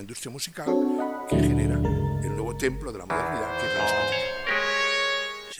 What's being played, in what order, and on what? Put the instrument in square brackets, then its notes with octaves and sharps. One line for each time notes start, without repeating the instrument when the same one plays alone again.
[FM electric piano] C4 D4 F#4 A4 C#5
D#5 F#5 B5
D2 A#2 E3 F#3 A3 D4
G1 C#3 G#3 A#4 A6
[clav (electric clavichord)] E2 D#3 E3
[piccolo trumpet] C5
[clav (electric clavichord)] E2 G#2
C#5
[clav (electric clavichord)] G#3 G4 A#4 [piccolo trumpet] C#5